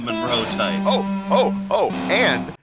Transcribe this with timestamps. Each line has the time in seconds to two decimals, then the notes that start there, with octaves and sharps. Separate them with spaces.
0.10 E4
0.27 E2 F3 C#4 D4 D#5
0.51 G3
1.90 F#3 C4